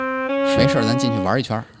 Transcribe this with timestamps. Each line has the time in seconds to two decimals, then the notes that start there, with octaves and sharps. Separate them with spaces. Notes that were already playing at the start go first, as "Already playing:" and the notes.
Already playing: C4
0.29 C#4
0.76 C#4